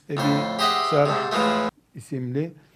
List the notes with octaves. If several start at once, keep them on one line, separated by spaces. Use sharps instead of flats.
F2 A2 C5
G4 G#4 C5 D#5 E5 F#5
G#2 C3
A2 E3 F3 G#3 A3